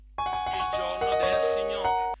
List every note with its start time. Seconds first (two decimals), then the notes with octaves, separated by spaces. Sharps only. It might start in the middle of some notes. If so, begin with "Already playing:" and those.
0.18 G#5 C#6
0.26 F#5
0.33 G#5
0.46 F#5
0.53 G#5
0.60 F#5 C#6
0.73 D#5
1.01 A#4 F#5
1.12 D#5
1.23 C#5
1.33 D#5
1.43 A#4
1.84 F#5 A#5